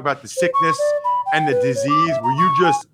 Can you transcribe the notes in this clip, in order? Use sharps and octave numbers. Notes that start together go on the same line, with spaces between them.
C5
C#6
D5
B5
G5
B4
C#5
D6
E5
A#5
C#6
G#5